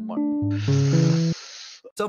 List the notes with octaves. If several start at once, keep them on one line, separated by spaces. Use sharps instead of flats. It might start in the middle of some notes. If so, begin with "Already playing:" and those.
Already playing: A3
D4
G#2
C#3
E3